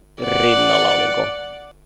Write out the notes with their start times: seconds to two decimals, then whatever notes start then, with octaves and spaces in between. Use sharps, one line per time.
0.22 D5 F#5